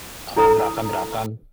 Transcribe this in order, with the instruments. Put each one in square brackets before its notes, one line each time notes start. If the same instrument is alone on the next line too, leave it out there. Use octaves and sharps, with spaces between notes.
[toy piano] D4 E4 A4 C#5 A#5 D#6